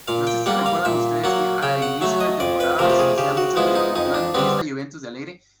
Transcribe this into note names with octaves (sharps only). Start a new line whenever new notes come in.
A#2 F5
G5
G3 A#3 F#5
F5
A#2 E5
F#3 A#3 F#5
C#3 G5
F#5
F#3 A3 E5
D#5
F2 D5
B4
C3 F3 A3 A#4
G4
G#4
C#3 G4
F#4
F3 G#3 B3 E4
D#4
F2 D#4
D4
D3 G3 B3 C4